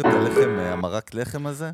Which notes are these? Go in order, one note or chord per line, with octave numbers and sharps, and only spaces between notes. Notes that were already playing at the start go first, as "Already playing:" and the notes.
A2 F#3 A3 C#4 E4 F#4
G#4